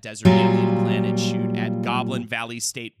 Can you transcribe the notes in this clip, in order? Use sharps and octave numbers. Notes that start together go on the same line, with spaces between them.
A#2 F#3 G3 F4